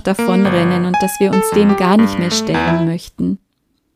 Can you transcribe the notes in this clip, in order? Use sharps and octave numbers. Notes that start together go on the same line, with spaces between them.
A#3
G1
G#5
A4
F2
G4
G2
A3
E2
E4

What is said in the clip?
davonrennen und dass wir uns dem gar nicht mehr stellen möchten.